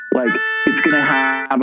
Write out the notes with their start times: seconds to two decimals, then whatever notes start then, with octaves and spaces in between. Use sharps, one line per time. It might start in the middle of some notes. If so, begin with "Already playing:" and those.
Already playing: F#6 A6
0.26 A4
0.80 B6
0.90 F#6 A6
1.12 B6 D7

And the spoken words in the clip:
like it's going to have